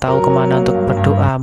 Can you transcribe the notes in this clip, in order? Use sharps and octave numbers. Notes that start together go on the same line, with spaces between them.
F#3 A#4
F#3
A#3
G2
G2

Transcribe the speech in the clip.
tahu ke mana untuk berdoa